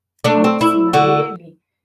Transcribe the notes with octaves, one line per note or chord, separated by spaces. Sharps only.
A3 D4
C4
E4
D3 F#4